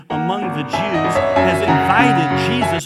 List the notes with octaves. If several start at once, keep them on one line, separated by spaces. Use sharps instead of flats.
A#3 F#5 A#5
G#1
G#1 E5 G#5
D#5 F#5
G#1
C#5 E5
F#2 E5 G#5
C#3 F#5 A#5
C#3 F#5 A#5
F#2
E5 G#5